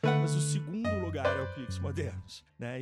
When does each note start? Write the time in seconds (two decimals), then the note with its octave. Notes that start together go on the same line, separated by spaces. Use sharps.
0.03 D3 A3 B4 F#5
0.85 F#2 D#5
1.25 B4 C5 D5
1.68 F#2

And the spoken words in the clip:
mas o segundo lugar é o Cliques Modernos, né?